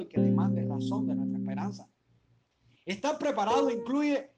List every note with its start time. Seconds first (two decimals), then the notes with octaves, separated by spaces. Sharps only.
0.16 A#2 G3 C4
3.50 A#4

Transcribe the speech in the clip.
el que demande razón de nuestra esperanza. Estar preparado incluye